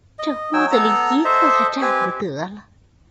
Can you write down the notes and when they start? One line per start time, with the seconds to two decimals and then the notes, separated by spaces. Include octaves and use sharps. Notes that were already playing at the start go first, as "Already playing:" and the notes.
0.19 D#5
0.53 F#3 G5 G#5 E6
0.72 B3 A4 A#5
1.24 A4 C5 D#5 E5
1.81 C4 G4 B4 G#5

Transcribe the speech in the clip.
这屋子里一刻还站不得了。